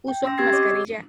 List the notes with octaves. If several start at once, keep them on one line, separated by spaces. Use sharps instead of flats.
G5
C#4 C6 E6 A#6
C4 G4 E6 G#6 A6 C7
C#5 D#5 D6
D#5